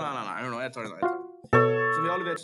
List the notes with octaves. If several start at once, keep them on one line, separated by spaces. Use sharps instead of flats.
F4 F#4 F5
B2 A4 C#5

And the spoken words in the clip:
nei, nei, nei. jeg tar det nå. jeg tar det nå. Som vi alle vet,